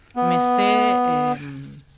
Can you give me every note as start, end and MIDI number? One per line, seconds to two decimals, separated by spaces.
0.16 1.32 59